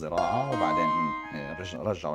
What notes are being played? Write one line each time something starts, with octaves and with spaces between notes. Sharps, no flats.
F4 F5
D#4 C6
G#5